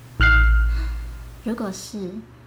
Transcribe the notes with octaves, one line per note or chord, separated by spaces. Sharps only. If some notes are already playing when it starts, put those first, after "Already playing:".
A1 F6 F#6 C7